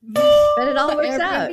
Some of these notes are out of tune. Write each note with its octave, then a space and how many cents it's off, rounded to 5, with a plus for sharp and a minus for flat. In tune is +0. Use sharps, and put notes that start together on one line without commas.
D5 +15